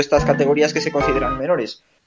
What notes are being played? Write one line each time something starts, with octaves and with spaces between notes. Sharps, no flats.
D3 F3 A#3 D#4
B3
A4
F1 G4 A4 C5 E5 D#6
D#3 D#6